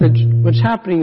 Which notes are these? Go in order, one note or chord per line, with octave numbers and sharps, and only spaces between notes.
A#2